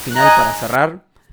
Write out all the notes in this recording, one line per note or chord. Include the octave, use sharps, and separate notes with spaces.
D#5 G#5 A#5 F#6